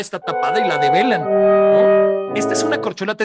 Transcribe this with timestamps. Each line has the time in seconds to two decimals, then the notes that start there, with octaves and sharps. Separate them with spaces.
0.25 B3 A4 B4 C5 F#5
1.23 G3 D#5
2.29 A2 C#3 B3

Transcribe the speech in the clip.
está tapada y la develan, ¿no? Esta es una corcholata,